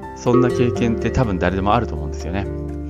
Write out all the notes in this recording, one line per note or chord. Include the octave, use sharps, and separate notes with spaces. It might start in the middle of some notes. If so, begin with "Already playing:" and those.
F4 G4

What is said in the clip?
そんな経験って多分誰でもあると思うんですよね。